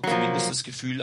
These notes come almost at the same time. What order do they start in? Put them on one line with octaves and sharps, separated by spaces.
F#3 A#3 F3